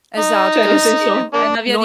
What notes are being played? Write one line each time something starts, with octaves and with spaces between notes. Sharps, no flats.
D#4
A#3 D4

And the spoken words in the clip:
Esatto, cioè, nel sì, senso, è una via non...